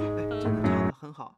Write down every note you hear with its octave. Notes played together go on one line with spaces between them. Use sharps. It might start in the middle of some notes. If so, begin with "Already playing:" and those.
Already playing: G#2 G#3
A2 A3
F#2 F#3